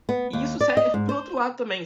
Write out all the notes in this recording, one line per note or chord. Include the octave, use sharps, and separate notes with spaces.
B3
D#2
D5
D#5
G#2
C5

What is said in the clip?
E isso serve pro outro lado também.